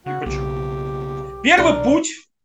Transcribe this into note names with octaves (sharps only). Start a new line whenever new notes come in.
C#3 F#4
B1 C#3 A#3 B3 G4
C2 B2 E3 D4 A#4 D#5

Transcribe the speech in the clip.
И почему. Первый путь,